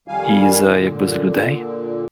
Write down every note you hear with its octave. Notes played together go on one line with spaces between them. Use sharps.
F2 D#3 G3 F5 G#5
A#2 D3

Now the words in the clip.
і за якби за людей,